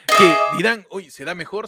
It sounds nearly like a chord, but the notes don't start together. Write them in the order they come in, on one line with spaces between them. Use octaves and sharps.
D#5 G#4 E5 D6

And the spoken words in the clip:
que dirán, uy, ¿será mejor?